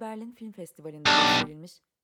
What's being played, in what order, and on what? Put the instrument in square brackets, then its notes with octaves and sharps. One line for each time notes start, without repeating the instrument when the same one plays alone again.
[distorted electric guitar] B1 [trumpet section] G3 D4 A5